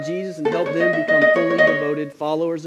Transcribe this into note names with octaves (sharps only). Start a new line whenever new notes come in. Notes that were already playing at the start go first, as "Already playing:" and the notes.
Already playing: D#5
A4
C5
C#5
D#5
E5
D#5
D#5
C#5
C#5
D#5
C#5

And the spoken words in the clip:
Jesus and help them become fully devoted followers